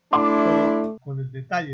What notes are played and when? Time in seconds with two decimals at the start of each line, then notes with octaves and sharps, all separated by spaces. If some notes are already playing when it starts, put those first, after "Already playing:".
0.13 A3 D4 E4 C6 D6